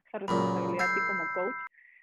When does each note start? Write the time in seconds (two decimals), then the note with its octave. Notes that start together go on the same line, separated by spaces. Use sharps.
0.28 C#2 F#2 A#2 B5
0.79 G#5 E6 G6 C7